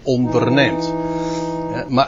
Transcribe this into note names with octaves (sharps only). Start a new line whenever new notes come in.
E3 D#4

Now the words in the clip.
onderneemt. maar,